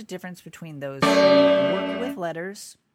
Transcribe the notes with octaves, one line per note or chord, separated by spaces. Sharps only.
F#2 A3 D5